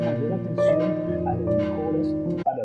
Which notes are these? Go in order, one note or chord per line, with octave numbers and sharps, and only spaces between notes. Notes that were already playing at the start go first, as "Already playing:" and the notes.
Already playing: A#2 D5
F3
D5
D#3 D#5
F2
G#2 D5
D#3
F3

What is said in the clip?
mayor atención a las mejoras para